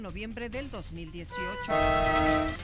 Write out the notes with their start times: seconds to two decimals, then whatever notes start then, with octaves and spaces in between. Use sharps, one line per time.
1.31 B4
1.70 D#3 A3 D#4 E5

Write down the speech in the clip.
noviembre del 2018.